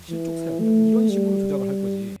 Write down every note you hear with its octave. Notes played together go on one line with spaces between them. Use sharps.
E3
A3
G3